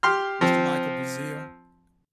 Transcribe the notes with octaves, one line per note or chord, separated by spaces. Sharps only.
G4 C6 F6
F3 C4